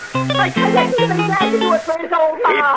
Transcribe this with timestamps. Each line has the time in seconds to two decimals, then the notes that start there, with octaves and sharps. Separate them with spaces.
0.15 C3 C5
0.30 D5
0.35 C#5
0.56 F3 A3 C4 C5
0.77 B4
0.98 E3 A#4
1.19 G#4
1.41 A3 C#4 G#4
1.61 A4